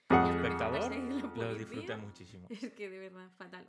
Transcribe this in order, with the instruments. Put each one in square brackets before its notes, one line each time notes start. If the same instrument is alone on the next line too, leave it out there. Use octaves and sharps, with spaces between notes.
[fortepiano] F2 G#4 F#5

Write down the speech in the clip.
Como espectador, lo disfruté muchísimo. Es que de verdad, fatal.